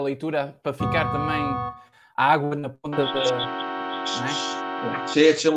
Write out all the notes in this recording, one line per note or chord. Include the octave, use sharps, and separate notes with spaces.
D2 G2 A#2 B3 C#6
C#4 E4 F#4 A#4 G5